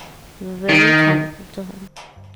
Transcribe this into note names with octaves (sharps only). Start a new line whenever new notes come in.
D#3